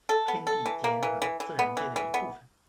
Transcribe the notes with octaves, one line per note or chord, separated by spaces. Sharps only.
A4
B3
A4
E3
A#3
E3
E3
E3
B3
E3
E3
B3